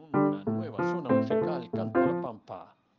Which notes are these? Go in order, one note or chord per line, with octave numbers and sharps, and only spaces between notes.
D3 G3
A2
F3
A2 C4
A3
F3
A2
C4 F4
F3